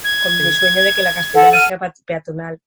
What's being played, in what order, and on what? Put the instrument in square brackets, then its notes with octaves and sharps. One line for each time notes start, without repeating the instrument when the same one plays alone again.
[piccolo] G#6
[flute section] A4 F#5
[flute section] F6 [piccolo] D#7